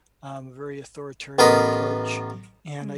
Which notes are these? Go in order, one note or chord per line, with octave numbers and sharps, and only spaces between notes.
A1 B3 F4 A#4 D#5 B5